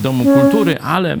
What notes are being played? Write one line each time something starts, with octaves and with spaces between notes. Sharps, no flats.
C#4